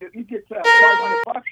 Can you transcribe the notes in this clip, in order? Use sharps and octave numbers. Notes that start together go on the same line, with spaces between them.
A#4